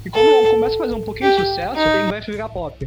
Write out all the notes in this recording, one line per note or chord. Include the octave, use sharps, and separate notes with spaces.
A4
G4
D#4